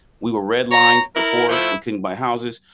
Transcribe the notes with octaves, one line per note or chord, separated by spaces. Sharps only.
C#5 A#5
E4 A#4
F3 A3 E4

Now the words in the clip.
We were redlined before. We couldn't buy houses.